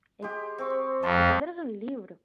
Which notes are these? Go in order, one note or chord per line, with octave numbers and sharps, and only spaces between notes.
G#3 G4
C4 C#6
F2 D#5 A5 C6